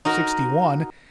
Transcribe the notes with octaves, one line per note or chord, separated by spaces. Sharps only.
D#4 F#4 A#4